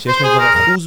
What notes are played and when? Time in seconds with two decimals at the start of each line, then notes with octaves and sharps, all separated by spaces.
0.08 C5
0.24 G#4
0.39 A#4
0.55 A#4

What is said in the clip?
שיש להם כבר אחוז